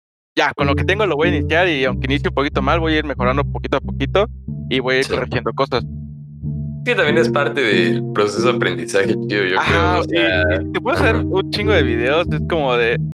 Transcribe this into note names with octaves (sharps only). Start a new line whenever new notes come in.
F2 D3 G3 D4 A4
F2 D3 G3 D4 A4
C2 C3 G3
C2 C3 G3
C2 C3 G3
C2 C3 G3
D#2 D3 A3
D#2 D3 A3
D#2 D3 A3
D#2 D3 A3
C3 G3 A#3 F4 A#4
C3 G3 A#3 F4 A#4
C3 G3 A#3 F4 A#4
C3 G3 A#3 F4 A#4
F2 D3 A3 D#4 G4
F2 D3 A3 D#4 G4
F2 D3 A3 D#4 G4
F2 D3 A3 D#4 G4
D#2 D#3 A3
D#3 A3